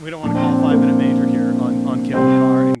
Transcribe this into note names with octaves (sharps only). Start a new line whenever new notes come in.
A#2 F3 D4
C4
C4
C4
A#3
C3 G3 C4